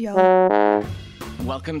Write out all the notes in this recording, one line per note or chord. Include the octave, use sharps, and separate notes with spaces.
F#3
G#2